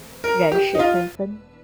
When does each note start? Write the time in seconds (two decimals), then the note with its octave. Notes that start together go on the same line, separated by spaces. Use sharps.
0.24 A#4
0.52 G4
0.75 D#4
0.79 F4